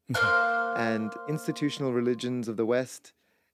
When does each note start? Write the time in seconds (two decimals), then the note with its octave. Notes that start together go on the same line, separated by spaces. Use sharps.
0.14 A#3 C5 F5 F#6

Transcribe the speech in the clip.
Mm-hmm. And institutional religions of the West